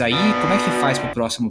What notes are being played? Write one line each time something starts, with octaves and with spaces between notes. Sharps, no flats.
B2 D4 F4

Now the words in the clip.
aí como é que faz pro próximo